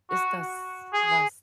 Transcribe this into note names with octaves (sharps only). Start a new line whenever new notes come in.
F#4
G#4